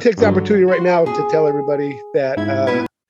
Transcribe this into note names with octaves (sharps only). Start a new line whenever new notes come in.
G2 D3 F#3
F#4 C6
G#4
G#2 E4 G#6
B3 E4 B4 G#6